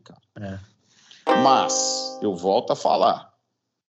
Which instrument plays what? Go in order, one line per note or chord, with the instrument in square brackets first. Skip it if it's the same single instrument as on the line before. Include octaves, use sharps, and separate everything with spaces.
[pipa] D#3 C4 G4